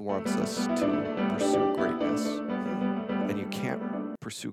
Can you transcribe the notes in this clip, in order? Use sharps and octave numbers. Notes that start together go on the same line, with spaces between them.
A3
G3 B3
A3
G3 B3
B3 E4
A3 D4
A3
A3
G3 B3
A3
D4 G4
D4 G4
B3 E4
A3 D4
A3 D4
G3 B3
G3 B3
G3 B3
A3
G3 B3
A3 D4
G3
G3
A3
G3 B3
A3 D4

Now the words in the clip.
wants us to pursue greatness. Hmm. And you can't pursue